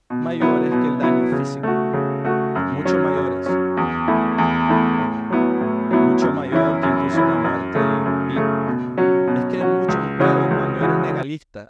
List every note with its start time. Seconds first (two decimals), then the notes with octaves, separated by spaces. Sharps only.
0.10 B2
0.40 F#3 B3 E4
0.71 B2
1.02 F#3 B3 E4
1.32 C#3
1.63 A3 F#4
1.93 C#3
2.24 A3 F#4
2.55 F#2
2.85 F#3 C#4
3.16 F#2
3.46 F#3 C#4
3.77 E2
4.08 E3 A3 E4
4.38 E2
4.69 E3 A3 E4
4.99 A2
5.30 F#3 B3 E4
5.61 A2
5.91 F#3 B3 E4
6.22 F#2
6.52 E3 C#4 E4
6.83 F#2
7.13 E3 C#4 E4
7.44 F#2
7.75 C#3 A3
8.06 F#2
8.36 C#3 A3
8.67 B2
8.97 F#3 C#4 F#4
9.27 B2
9.58 F#3 C#4 F#4
9.88 C#2
10.20 C#3 E3 C#4 F#4
10.51 C#2
10.81 C#3 E3 C#4 F#4